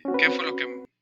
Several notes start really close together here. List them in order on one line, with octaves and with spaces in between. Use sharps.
C#4 F#4 C4 B4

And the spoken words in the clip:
qué fue lo que